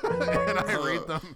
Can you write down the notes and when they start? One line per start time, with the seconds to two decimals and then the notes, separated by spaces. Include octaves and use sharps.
0.04 A#4
0.10 F2 B4
0.28 D#5
0.36 C#5
0.49 G#3